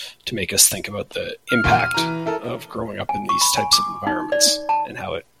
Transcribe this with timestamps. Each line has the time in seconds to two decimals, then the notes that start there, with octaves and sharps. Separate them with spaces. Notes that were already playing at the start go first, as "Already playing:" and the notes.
1.49 F6
1.64 D#2 A#2
1.79 D#7
1.94 E3 A#5
2.26 E4 A4 A#4
3.09 G#5
3.29 C#6
3.41 B5
3.57 G#5
3.73 D6
4.07 D#4
4.32 D5
4.69 A5